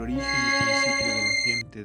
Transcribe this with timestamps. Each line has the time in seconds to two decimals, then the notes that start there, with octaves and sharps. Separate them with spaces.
0.17 C#4 C7